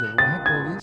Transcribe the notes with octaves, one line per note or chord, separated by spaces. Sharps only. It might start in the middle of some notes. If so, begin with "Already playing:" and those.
Already playing: F#6
A6
G#6